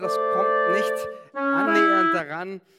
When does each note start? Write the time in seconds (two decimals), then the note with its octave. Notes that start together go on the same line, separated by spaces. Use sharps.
0.03 A3 C5 D5
1.35 C#4
1.67 E4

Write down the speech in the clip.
das kommt nicht annähernd daran,